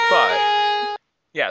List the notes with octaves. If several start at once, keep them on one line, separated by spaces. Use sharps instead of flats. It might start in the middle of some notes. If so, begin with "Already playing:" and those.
Already playing: A#4
G#4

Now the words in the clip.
but yeah.